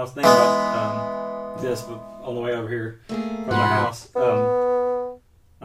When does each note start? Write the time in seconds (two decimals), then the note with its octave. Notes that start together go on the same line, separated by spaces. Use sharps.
0.24 E3 G#3 B3
3.09 A3 A#3 G#4
3.51 G#2 F3 F#5 B5 C6
4.16 B3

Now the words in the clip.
was thinking about um, this on the way over here from the house. Um, I